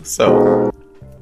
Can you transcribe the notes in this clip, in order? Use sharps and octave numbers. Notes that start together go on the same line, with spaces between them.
F2 B2 G#3 D#4 F#4
F2